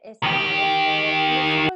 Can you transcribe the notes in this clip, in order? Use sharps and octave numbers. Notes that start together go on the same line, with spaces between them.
D#3 G4